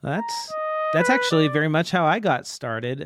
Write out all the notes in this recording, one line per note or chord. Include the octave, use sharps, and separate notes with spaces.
A#5
D#5
B4
D5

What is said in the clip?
That's that's actually very much how I got started.